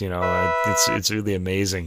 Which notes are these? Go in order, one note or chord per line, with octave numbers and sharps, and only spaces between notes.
B4 E5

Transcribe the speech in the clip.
You know, uh, it's it's really amazing.